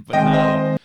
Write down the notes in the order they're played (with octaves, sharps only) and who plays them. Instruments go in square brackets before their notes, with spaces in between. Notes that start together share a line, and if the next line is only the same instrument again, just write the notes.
[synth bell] D#3 G#3 C4 [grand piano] D#5 G5
[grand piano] C5 D#5